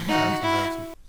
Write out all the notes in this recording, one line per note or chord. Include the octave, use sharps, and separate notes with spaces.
D#4 F#4
E4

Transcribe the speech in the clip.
Exato, exato.